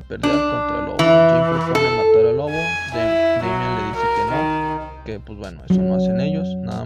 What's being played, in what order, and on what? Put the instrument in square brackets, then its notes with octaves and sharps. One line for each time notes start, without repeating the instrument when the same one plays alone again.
[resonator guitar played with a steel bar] D4
E3
A4
[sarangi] G#5
E4
F#3
A#4
D#3
[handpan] F#3